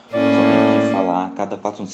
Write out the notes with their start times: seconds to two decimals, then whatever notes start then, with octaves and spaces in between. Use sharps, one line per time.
0.13 A2 A#3 C#4 D5